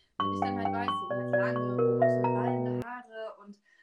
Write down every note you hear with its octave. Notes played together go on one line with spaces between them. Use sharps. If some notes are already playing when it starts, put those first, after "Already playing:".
G2 C#6
G5
G5
C#6
B2 D5
D5
C#6
A#4
E5
A#5
G5